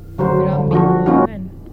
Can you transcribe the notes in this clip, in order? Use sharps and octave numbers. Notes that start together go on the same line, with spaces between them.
D3 F#3 F#4 C5
D3
F3 D4 F#4
A#3 C#4 D#4 F4 F#4